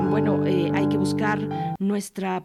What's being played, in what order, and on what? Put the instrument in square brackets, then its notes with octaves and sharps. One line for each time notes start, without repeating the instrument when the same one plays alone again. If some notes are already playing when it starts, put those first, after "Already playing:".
Already playing: [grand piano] G2 D3 G#5
G2 D3
E3 G5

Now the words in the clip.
bueno, eh, hay que buscar nuestra